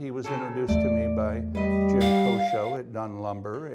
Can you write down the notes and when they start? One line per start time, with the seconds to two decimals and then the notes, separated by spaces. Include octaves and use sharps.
0.24 C#3 F#3 A4
0.69 E2 A3 D5
1.55 G3 B4 D#5
2.01 F5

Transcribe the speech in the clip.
He was introduced to me by Jim Kosho at Dunn Lumber.